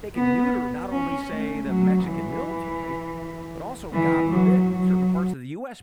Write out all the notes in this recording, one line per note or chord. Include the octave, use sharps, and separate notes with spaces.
B3
C#4
A3
F#3
E3
E3
F#3
F#3